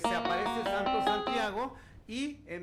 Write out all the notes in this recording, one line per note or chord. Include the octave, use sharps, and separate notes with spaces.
A#3
F#4
A#3
G3
C4
G#4
C4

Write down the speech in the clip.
se aparece Santo Santiago y